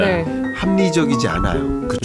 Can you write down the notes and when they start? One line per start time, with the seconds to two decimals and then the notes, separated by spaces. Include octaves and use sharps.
0.03 G2
0.26 C4
0.44 A#6
0.65 E4
0.79 A#4
1.00 D#2
1.12 C#6
1.30 E6
1.54 C#3
1.82 B3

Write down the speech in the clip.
네. 합리적이지 않아요. 그쵸.